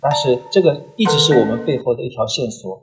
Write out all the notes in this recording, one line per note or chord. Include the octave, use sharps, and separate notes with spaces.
D5 A5 A#5
D#3 A4 B4 F#5 C6
A#3 C#4 D#5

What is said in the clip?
但是这个一直是我们背后的一条线索。